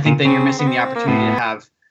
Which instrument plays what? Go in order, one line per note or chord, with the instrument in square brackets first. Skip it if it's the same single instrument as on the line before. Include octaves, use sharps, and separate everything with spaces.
[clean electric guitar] A#2
[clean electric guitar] C#3 [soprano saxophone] C4
[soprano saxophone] B3
C4
A#3
[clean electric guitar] A2 [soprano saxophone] B3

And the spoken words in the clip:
think then you're missing the opportunity to have